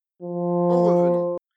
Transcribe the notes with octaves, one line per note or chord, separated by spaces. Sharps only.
F3